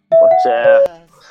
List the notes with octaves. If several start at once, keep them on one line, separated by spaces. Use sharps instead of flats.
E5
F#5
C#5